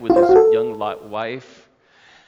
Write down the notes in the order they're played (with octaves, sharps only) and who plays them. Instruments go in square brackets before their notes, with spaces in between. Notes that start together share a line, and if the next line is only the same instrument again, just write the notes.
[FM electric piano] F4
C5
F5
F#4
A4